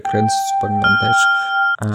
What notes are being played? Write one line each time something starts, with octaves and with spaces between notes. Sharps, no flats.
G5
F6